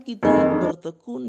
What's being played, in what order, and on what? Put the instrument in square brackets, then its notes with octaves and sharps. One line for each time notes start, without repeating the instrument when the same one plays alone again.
[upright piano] F2 D#3 G#3 [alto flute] D#4
[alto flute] D#4
D4